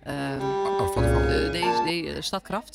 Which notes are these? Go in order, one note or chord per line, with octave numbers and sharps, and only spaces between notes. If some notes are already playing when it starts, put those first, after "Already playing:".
C#2
G3
C2 A#2 C#3
A#2 A5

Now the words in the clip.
Uh, Vattenfall? Uh, nee, nee, Stadkraft.